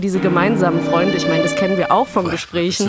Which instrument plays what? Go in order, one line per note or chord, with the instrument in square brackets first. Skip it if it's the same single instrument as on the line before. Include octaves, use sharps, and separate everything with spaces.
[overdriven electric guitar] F#2 D#3
[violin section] D5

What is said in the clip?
diese gemeinsamen Freunde, ich meine, das kennen wir auch von Das ist Gesprächen.